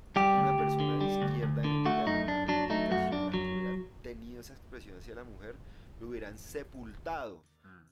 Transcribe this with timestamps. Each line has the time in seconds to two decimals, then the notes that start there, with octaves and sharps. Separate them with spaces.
0.16 G3 G4
0.38 D2
0.59 D2
0.80 D3
1.01 G3
1.22 D2
1.43 D2
1.64 D3
1.85 A3 F#4
2.06 F#2 D#4
2.28 F#2 D4
2.48 F#3 D4
2.70 A3 D#4
2.91 F#2 F#4
3.12 F#2 D4
3.34 F#3